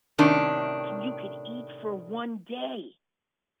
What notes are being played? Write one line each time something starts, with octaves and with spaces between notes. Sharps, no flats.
A2 C3 D#3 C#4 D4